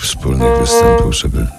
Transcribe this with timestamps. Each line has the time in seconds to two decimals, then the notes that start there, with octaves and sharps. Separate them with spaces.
0.40 A#3
0.68 A#3